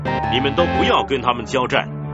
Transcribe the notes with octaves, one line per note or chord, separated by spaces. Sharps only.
A#2 G3 C4 D#5 G5 A#5
A2 G#5 A5 E6
F2 A3 C4 C#5 G5 G#5
G4 G5 C6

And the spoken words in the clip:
你们都不要跟他们交战，